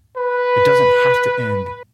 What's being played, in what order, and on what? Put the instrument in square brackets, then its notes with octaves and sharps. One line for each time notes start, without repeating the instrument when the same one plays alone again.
[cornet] B4